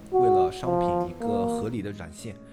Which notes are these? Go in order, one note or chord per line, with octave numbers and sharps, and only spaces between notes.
F#4
F3
A#3